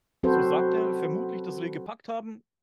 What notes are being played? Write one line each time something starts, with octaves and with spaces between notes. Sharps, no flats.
F#3 C4 F#4 A4 B4 C5